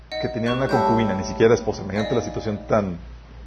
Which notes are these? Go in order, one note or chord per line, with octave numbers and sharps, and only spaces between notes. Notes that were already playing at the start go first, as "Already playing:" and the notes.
D#4 D#5 F#5
G4 C#6 F#6
A2 G3 F#4 A5 E6 G6
D#4 D5 D#5 F5 G#5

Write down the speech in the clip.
que tenía una concubina, ni siquiera esposa. Imagínate la situación tan